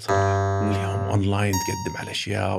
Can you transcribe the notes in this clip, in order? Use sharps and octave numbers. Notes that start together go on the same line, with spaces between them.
G2
A#5